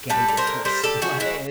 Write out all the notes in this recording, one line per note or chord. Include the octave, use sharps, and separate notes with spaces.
G3 A4 B4
G3
A#4 C5
D3
G3 A#4 C5
G3 G4 A4
G3 F#4 G#4
G#3 E4 F#4